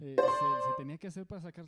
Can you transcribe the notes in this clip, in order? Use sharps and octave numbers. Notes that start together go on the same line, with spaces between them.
C5 D5 C6